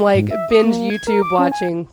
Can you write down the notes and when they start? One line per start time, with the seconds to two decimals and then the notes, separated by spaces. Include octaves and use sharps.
0.14 G#2
0.31 E5
0.51 D#6
0.64 A#3
0.78 A#3
0.90 G#6
1.07 A#4
1.22 D6
1.39 C#4
1.52 G#5